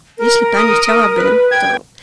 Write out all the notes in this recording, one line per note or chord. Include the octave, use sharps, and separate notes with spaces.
A#4
D#6
B4
G5 G#6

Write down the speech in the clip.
Jeśli pani chciałaby, to